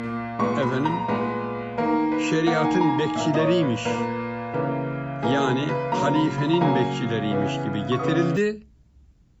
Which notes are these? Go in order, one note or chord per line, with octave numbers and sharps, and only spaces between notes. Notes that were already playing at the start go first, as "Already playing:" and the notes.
Already playing: A#2 A#3
A#2 G#3 B3 C#6
B5
A#5
A#2 G#3 B3 B4
D#3 A#3 A#4
B4
D#3 A#3 F#5
G#5
G#5
A#5
G#5
A#2 A#3 E5
D#5
C#5
B4
A#2 A#3 B4
C#3 E3 A#3
C#3 E3 A#3 G#4
B4
B4
C#3 F#3 A#3 A#5
B5
B5
A#5
C#3 F#3 A#3 G#5
C#3 E3 B3
C#6
C#3 E3 B3 D#6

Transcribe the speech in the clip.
efendim şeriatın bekçileriymiş. Yani halifenin bekçileriymiş gibi getirildi.